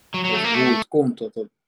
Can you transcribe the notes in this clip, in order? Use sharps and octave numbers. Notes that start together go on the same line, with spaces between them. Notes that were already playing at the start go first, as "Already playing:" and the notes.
F#3
F#3
A3
A#3
A3